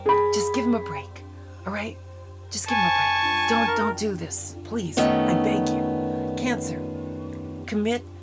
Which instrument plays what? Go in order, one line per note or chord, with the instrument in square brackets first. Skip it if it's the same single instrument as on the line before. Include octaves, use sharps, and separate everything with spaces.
[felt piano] G#4 B5
[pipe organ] G#5 [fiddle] A5 C#6
[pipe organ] A#4
[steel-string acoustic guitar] D#3 A3 B3 C#4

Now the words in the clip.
just give them a break. All right? Just give them a break. Don't don't do this. Please. I beg you. Cancer. Commit